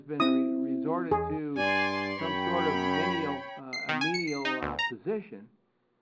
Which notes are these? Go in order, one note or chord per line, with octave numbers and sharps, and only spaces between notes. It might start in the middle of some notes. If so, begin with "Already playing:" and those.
C4 E4 D#6
E2 G#4
G2 D5 G#5 C6
F#2 C#5 G5 B5
C7
D#3
G#5
C#7
C7
D#4
D2
A#5